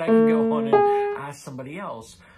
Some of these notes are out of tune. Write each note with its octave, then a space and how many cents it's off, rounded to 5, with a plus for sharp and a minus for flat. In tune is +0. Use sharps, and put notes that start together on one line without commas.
A3 +45
G#4 -30